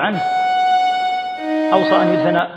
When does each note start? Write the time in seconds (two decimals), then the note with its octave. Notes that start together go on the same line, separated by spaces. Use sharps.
0.14 F#5
1.40 D#4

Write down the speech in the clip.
عنه أوصى أن يدفن